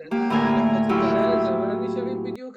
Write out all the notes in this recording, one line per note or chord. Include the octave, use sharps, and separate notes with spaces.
A#3 G4
A2 D3 A#3 A#4 G#5
F#3 E4 F4 G4